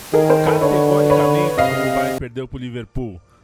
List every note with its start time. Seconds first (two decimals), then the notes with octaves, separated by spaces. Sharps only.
0.14 D#3 G#4 A#4
0.29 A#4 C5
0.46 A4 B4
0.61 D3 B4 C#5
1.10 B4 C#5
1.58 C3 D#5 F5